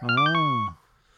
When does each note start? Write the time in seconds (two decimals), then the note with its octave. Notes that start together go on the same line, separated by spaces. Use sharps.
0.09 F6
0.17 D6
0.26 G6
0.35 C#6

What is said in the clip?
Ah.